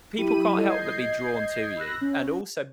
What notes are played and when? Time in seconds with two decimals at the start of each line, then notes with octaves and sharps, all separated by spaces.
0.17 F#3 E4 G4 B5 D#7
0.57 G3 E4 F4 A4 D#5
0.69 D#5 G6 G#6 C7
1.77 B5 E6 F#6 A#6
2.01 C#4